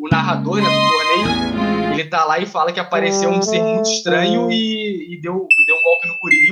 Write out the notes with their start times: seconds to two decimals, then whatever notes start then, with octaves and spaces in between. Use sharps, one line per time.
0.11 C#3 G#3 A#3
0.59 D#5 C6 D#6
1.25 A1 E2 G#5
1.55 G#3 C4 F4
2.94 G3
3.46 A3
4.07 F3
5.51 E7
6.31 C7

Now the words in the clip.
o narrador né, do torneio, ele tá lá e fala que apareceu um ser muito estranho e, e deu, deu um golpe no Kuririn,